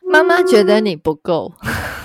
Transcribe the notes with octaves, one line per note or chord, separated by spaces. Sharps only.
F4 F#4